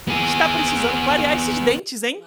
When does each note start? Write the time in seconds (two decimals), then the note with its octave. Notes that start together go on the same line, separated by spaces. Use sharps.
0.08 B3 G#4